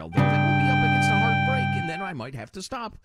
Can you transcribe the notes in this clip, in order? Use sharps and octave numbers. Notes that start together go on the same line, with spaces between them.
G2 C#3 G5